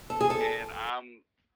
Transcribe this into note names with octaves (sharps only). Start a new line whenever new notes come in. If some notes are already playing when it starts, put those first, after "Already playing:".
A4
G#4
A4